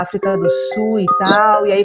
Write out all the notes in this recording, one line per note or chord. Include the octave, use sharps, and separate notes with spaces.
G4
C5
F#5
D#6
D#5
C#5